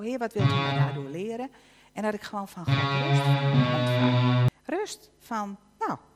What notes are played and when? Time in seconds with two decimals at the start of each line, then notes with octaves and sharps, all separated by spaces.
0.40 C#3
2.68 C#3
3.54 B2